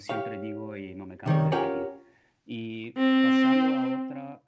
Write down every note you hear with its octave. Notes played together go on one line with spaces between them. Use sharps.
G4 C#5 F5
C3 D#3 G3 C#5
C#4 F4 G4 A#4 C#5 F#5
C4